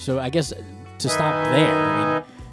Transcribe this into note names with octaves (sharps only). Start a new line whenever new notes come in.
D#3 D#4 B4 D#5 E5 G#5